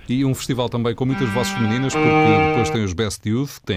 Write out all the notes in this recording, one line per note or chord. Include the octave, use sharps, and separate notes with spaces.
G3
D#3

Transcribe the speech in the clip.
E um festival também com muitas vozes femininas porque depois tem os Best Youth, tem